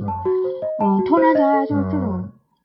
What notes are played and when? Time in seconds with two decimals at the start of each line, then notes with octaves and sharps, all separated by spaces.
0.08 A5
0.25 F#4
0.44 C5
0.62 D#5
0.81 A5
0.99 F#4
1.17 C5
1.35 D#5
1.53 A4